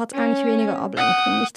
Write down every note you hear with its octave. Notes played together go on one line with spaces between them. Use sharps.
C#4
F#5 D#6 G6